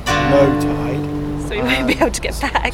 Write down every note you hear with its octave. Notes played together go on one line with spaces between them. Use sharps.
G2 D3 F4 F#4 D5 B5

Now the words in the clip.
low tide. So we won't be Um, able to get back.